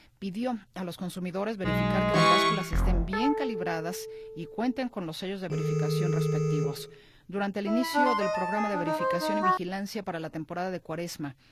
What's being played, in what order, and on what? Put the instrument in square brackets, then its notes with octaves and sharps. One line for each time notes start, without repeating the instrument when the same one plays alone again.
[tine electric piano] B1 [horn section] G#3
[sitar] E3 [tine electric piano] G4 F6 [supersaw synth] C#6
[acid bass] F1
A4
[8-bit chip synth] D#3 G#4 A4
[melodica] E4
B5
D4
C6
D#5
A5
G#4
D4
D#4
C5
D#4
F#4